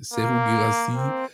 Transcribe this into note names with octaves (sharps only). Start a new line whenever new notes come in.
A#3
C4